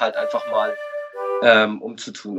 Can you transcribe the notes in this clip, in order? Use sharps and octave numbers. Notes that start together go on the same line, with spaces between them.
D5
G4 B4